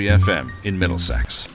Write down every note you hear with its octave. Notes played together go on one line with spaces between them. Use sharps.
F#2
D6
A#6
F2
A#1